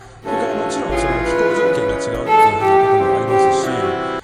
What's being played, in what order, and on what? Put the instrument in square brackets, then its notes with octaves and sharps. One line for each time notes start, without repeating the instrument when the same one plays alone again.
[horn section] G2 E3 A3 C#4 F4 [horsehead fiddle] A4
[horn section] G#2 E3 G#3 C#4 F4 [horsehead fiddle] G#4
[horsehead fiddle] B4
[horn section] G#2 E3 G#3 C#4
[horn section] G#2 E3 G#3 [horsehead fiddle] A4
[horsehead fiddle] G4
[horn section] C#3 E3 G3 C4
[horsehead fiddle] G4
[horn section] C3 E3 G3 C4 E4 [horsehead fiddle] F#4